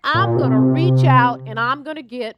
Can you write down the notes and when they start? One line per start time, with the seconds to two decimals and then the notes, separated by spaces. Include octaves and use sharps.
0.14 A#2
0.36 C3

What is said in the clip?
I'm going to reach out and I'm going to get